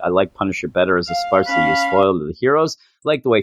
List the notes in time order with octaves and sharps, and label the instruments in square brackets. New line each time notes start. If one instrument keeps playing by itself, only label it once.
[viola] F5
[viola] C#4 F5 [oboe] B5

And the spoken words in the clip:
I like Punisher better as a sparsely used foil to the heroes, like the way